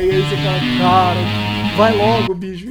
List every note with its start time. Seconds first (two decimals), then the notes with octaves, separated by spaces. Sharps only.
0.11 D3
0.37 D3
0.62 B2
0.88 G#2
1.26 G#2
1.64 G#2
2.02 A#2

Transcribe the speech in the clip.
E aí você fala, cara, vai logo, bicho.